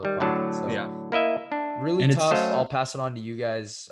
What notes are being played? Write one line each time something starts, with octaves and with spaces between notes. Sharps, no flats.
D#3 G3
A2 D3 F#3 A5
A#3 E4 D#5 E5
D4
F#3 A3 C#4 C5 D#5 F5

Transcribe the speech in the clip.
the pocket. So yeah. Really And tough. I'll pass it on to you guys.